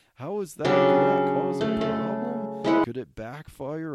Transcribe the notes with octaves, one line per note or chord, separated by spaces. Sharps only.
C#3 F#3 G3 D4
A3
A3
G#3 E4 F#5